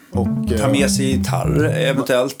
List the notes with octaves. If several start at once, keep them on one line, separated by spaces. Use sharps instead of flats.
F#2 G3
A3
C#3
A3
E2 G#3
B2
C#2 G3
B2
F2 G3
C3
C2 D#3
A#2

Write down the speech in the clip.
Och, Ta eh, med sig gitarr eventuellt.